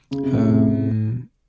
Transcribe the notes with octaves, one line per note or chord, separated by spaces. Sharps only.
C#3
C3
A2
C3